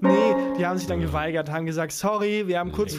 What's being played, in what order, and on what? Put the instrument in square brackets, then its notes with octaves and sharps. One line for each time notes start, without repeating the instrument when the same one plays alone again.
[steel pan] C#4 C5 A#5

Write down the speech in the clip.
Nee, die haben sich dann geweigert, haben gesagt, sorry, wir haben kurz Lame.